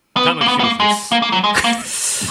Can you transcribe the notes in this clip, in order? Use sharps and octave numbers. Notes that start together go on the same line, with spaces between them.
B3
A#3
B3
B3
A#3
G#3
A#3
A#3
F#3
G#3
A#3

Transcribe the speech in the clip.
玉木宏です。